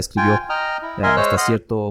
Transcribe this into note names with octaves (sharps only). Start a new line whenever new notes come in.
F4 G5 G#5
D#5 G5 A#5 D#6 F6
E4
A#4 D#5 E5 G#5 C6
G#3 C5 C#5 E6 F#6
D#5 F#5 C6 D#6 F6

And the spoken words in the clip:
escribió eh, hasta cierto